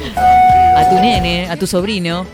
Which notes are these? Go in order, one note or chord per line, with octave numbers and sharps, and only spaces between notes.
F#5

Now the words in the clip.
a tu nene, a tu sobrino.